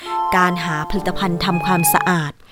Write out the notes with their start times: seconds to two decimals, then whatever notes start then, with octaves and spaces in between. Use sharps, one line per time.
0.01 F4 A4 C6
0.94 D3 G3
1.47 G#5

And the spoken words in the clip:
การหาผลิตภัณฑ์ทำความสะอาด